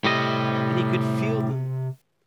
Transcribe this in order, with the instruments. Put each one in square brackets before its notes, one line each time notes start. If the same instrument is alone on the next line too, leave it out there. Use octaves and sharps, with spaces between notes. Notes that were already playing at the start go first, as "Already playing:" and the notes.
[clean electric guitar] A2 G3 D#5 [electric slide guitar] C3 G4